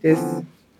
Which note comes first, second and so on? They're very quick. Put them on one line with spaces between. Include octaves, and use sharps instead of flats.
C4 F3 E3 B3 D3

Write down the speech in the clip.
Das,